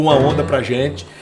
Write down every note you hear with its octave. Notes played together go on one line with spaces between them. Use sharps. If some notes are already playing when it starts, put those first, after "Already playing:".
E2 B2 E3 B3 E4
C#3
E3